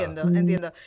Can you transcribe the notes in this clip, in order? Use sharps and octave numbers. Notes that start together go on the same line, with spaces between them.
F3